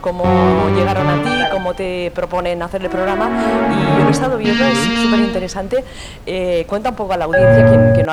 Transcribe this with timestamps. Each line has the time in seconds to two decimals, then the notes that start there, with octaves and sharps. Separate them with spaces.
0.24 F#2
0.57 G2
0.99 D3
1.26 G5
2.79 E4 F#4
3.16 A3 A#3 C#4
3.59 D3 D#3 C#4
4.45 A#3
7.33 G1 A#2 A#3 C#5 G5 G#6